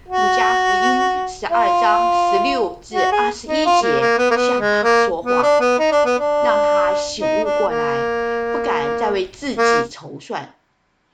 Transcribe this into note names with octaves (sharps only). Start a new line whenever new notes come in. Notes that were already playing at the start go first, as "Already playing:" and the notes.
F#4
F4
F#4
G#4
D#4
F4
A#3
A#3
B3
A#3
B3
G#3
A#3
B3
D4
B3
D#4
D4
B3
D4
D#4
D4
A#3
A#3